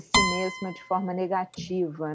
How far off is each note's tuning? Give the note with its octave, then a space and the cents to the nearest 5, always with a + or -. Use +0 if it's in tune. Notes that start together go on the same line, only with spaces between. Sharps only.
C6 -30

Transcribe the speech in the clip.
si mesma de forma negativa,